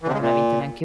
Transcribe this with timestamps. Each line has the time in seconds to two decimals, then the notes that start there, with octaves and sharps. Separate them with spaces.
0.02 E3
0.08 C3
0.14 G#3
0.20 A#2